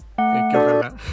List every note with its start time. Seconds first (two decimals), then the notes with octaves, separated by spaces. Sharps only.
0.18 A3 F#5
0.54 D4 F#4 A4 D5